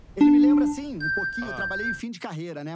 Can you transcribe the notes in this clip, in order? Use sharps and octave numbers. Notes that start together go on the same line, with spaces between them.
D4
G6